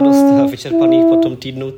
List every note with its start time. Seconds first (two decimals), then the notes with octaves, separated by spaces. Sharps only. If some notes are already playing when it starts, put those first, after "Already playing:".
Already playing: C#4
0.72 E4